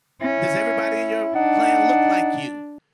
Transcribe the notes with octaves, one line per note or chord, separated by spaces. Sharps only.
C#4 E4
D4 D#4 F#5